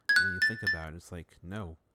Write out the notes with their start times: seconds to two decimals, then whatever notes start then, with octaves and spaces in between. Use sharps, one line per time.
0.09 G#6
0.16 F#6
0.42 A6
0.67 A6